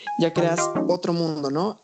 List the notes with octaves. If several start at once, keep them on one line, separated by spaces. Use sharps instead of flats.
G#5
D#3 G4 A#4
F4 G4 D#5 F5 C6 D6
E3 F#3 A3 C#4 D#4